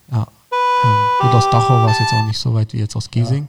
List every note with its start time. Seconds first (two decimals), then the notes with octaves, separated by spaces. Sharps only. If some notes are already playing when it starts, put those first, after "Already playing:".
0.52 B4
1.20 G4
1.87 A5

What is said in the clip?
Ja. Ähm, gut, aus Dachau war es jetzt auch nicht so weit wie jetzt aus Giesing.